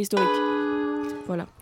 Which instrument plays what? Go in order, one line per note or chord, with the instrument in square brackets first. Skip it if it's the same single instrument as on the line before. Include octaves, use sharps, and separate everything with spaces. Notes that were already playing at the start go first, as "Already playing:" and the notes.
[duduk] D4 [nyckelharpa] G#4 [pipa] B4